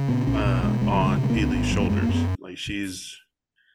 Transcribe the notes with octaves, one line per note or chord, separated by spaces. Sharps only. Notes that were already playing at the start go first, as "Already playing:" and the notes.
Already playing: C#3
A#2 B3
B1 C#4
B2 B3
B2 G#3
E1 G#3
F#3
C#3
G#3
B2
G#3
A#3
C#2
B3
G#1
F#2
A#3
F#2 G#3
A#3
F#2
B3